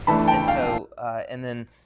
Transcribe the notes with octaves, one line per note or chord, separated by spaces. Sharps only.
E3 A3 D4 A5 B5
G5 A5
F5 G5